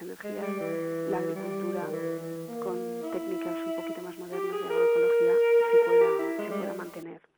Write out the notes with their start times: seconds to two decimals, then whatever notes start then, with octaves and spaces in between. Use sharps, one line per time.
0.24 G#3
0.42 G3
0.60 E3
1.35 G3
1.81 D#3
1.92 E3
2.19 E3
2.47 A#3
3.02 E4
4.32 G4
4.52 G#4
4.70 A#4
5.82 A#4
6.01 G4
6.19 E4
6.38 G#3
6.51 G3